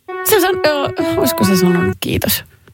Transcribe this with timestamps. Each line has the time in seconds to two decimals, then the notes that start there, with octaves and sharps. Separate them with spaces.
0.08 F#4
0.98 E4
1.42 F#4
1.64 F#4